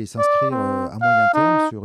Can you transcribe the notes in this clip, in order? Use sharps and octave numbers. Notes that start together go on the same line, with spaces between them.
D5
C4
F5
D#4